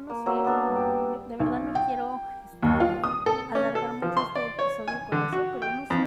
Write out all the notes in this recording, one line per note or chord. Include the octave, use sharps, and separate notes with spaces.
A#3
F#3 A#3 C5 E5
A#3 B3 D4 A4
G4
B1
G5
D#2
F4
D#6
A4
C#4
A4
F3
C6
D5
C#5
G#5
D3
F#4
G5
F2